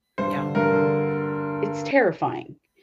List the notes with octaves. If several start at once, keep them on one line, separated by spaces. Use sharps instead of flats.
G2 C5
D3
G2 A#4
D3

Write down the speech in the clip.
Yeah. it's terrifying.